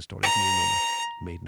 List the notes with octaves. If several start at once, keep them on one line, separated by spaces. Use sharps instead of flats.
A#5